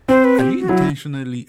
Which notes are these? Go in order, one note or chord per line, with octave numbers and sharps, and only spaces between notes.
C4 C5
B4
G4
F#4
F#3 E4